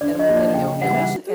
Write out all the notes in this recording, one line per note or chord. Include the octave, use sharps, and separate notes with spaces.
D3 D5
D#5
F3 A#3 D4 G4
D5
C#3 G5
E3 G3 F#5